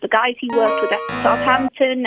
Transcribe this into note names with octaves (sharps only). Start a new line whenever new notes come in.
C#4 A#5
A#4 D#5 C#6
A1 B3
D5
F#5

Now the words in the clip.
the guys he worked with at Southampton